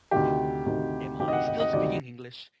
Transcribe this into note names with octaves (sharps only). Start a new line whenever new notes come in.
D2 C3 D#3 G4
D2 C3 D#3
D2 C3 D#3 G4
D#5
F#5
D#5
D#5
D2 C3 D#3 D5